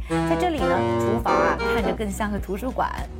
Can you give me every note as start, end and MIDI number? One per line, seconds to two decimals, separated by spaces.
0.11 0.43 52
0.60 0.70 60
0.60 0.70 65
0.74 1.17 46
1.26 1.51 40
1.26 1.51 47
1.26 1.51 52
1.26 1.51 55
1.26 1.51 60
1.26 1.51 74
1.58 1.76 55
1.58 1.76 56
1.58 1.76 58
1.58 1.76 70
1.82 1.91 40
1.82 1.91 43
1.82 1.91 47
1.82 1.91 54
1.82 1.91 57
1.82 1.91 60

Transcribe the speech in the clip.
在这里呢，厨房啊看着更像个图书馆。